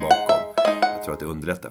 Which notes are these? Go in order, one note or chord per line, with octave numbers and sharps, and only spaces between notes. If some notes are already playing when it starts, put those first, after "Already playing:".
Already playing: G#3 D#4
F#5
E5
E5
G#3 D#4 D#5
F#5